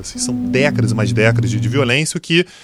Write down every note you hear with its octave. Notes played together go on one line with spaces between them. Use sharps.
B3
G3
A#2
A#2
A#2
A#2